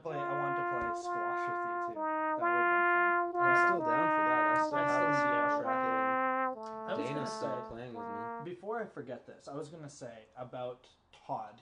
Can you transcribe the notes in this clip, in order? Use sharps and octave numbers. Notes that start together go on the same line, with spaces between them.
F4
F4
D#4
F4
F4
D#4
D4
C4
A3
A#3